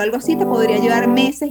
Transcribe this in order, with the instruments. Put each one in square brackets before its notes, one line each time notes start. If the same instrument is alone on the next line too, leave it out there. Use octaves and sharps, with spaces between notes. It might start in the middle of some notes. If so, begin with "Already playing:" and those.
[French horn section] D3 G3 B3